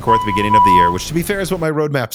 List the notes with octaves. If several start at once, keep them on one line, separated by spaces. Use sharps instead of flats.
B5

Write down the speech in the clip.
core at the beginning of the year, which to be fair is what my roadmaps